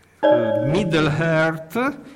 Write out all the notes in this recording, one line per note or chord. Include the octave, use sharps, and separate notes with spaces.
D#4 C#5 D5